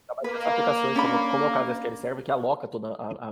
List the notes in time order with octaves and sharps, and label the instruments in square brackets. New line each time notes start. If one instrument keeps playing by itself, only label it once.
[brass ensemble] A#3 [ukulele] B4
[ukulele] C#4 D4 B5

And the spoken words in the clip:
As aplicações, como, como é o caso da SQL Server, que aloca toda a, a,